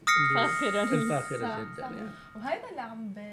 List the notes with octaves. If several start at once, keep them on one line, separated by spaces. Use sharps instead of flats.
D#6 F6 A#6 C7 C#7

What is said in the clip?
اللي فاخرة. الفاخرة صح، جدا صح. يعني وهذا اللي عم